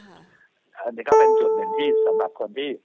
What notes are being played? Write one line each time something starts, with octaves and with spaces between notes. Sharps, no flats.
A4